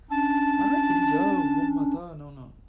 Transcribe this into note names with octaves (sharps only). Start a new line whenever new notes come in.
C#4 D4 A5